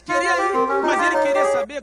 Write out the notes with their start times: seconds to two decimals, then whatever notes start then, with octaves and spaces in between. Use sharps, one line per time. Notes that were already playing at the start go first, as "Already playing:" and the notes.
0.09 F4
0.14 C#5
0.24 F4
0.33 C5
0.38 G4
0.54 C4 A#4
0.69 C#4 G4
0.83 D#4 F4
0.92 G4
0.98 F4
1.14 D#4 C#5
1.35 G4
1.43 G#4